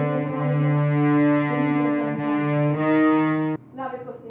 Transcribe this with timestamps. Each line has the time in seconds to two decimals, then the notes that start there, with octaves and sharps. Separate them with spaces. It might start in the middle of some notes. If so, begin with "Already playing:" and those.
Already playing: D3
0.37 D3
2.17 D3
2.78 D#3